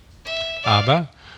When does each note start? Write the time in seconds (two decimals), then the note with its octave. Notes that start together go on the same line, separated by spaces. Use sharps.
0.25 E5
0.63 D5 F5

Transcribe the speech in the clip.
aber